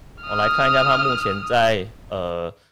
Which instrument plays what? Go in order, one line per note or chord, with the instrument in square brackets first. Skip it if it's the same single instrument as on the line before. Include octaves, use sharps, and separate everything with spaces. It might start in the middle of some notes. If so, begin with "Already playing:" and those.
[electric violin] D#6 F6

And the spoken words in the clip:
我来看一下它目前在呃